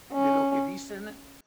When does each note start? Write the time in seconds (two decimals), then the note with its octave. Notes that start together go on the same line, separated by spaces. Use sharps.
0.13 C#4